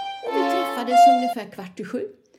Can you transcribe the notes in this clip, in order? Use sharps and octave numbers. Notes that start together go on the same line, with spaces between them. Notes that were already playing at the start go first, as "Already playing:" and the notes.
Already playing: G5
C#4 F4 A4
F5